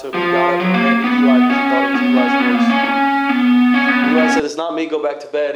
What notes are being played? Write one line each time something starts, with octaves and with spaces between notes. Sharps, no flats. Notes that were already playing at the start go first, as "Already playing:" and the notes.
F3
F#3
A#3
B3
C#4
B3
C#4
B3
A#3
C#4
C#4
B3
C#4
B3
B3
C#4